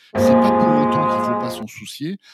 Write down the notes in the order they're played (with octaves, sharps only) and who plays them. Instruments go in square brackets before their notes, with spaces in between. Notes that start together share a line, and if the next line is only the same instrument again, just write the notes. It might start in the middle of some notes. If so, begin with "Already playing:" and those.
[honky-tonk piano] G#1 D#2 [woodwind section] F3 [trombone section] G#3